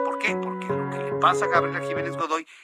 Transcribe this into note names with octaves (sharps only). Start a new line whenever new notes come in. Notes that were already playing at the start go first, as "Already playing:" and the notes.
Already playing: C#4 B4
F#3
C#3
C#3
G#4
B4
C#3 C#5
C#3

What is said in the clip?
¿Por qué? Porque lo que le pasa a Gabriela Jiménez Godoy